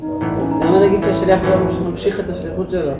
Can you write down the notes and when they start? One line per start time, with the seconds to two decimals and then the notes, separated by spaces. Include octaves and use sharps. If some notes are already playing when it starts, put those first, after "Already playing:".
Already playing: D#4
0.21 A2 E3 B3
0.42 C#4
0.51 D#4
0.62 A2 E3 B3 E4
1.02 A2 E3 A3 C#4
1.43 A2 E3 A3 C#4 F#4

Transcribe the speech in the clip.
למה נגיד שהשליח ממשיך את השליחות שלו?